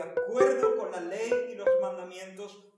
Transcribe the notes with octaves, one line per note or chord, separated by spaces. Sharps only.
B4
G4
A4
B4
C5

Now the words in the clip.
acuerdo con la ley y los mandamientos